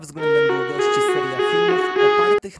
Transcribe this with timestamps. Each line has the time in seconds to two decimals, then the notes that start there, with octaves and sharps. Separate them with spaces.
0.20 A#4
0.50 F#4
0.79 G#4
1.09 F#4
1.40 G#4
1.69 F#4
1.98 G#4